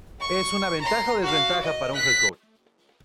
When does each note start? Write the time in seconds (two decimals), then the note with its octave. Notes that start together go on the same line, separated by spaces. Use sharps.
0.21 C#6
0.81 A#5 C6
1.22 F#4 F5
1.61 D#5
1.95 F#6 B6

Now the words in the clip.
¿Es una ventaja o desventaja para un head coach?